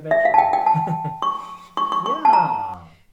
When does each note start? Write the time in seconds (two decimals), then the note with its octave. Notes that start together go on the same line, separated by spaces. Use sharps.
0.11 E5
0.25 F5
0.34 A5
0.38 G5
0.53 G5
0.66 A5
1.22 C#6
1.77 C#6
1.92 C#6
2.06 C#6
2.25 A5
2.33 A#5